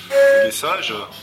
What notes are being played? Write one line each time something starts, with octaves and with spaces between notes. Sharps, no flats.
C#5